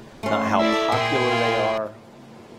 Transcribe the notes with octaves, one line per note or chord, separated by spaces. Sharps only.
A3 C#4 C6
E4 A4 D5 E5
A#2 E4 G#4 G5 C6
F4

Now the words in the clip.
not how popular they are,